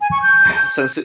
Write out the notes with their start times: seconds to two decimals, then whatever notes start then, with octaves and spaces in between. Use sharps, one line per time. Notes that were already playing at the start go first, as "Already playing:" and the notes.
0.01 G#5
0.12 C#6
0.23 G6